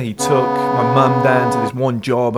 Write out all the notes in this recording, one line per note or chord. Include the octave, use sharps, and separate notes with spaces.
C#3 B3